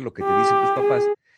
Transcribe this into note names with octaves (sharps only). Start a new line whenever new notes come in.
G4
G#4